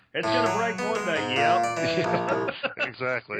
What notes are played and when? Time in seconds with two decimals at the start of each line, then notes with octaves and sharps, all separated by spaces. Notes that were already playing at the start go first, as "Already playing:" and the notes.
0.24 A2
0.46 F#3
0.79 B3
0.95 G#3
1.16 G#2
1.36 A#2
1.64 D5
1.77 E3
2.04 A#1
2.29 C2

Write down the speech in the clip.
It's gonna break one day. Yep. yeah, exactly.